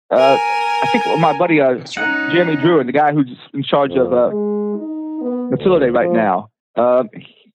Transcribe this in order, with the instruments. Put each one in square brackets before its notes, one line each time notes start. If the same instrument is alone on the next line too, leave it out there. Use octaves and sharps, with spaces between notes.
[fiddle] A#4 G#5
[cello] C#4 D#4 [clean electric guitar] F#5
[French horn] F2
G#3
D#4
B3
D2
F3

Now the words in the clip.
Uh, I think my buddy uh, Jeremy Drew and the guy who's in charge of uh, Mutillidae right now, um, he,